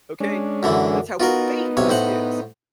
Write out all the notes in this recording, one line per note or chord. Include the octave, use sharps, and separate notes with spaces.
G#3 C#4 D4
F#2 D3 E3
B3 D#4 F4 F#4 A#4
B1 C3 C#5
A2 C5 F#5